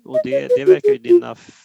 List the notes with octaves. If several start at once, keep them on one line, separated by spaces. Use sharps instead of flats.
D#5
C#5
B4
F#4
G#4
F4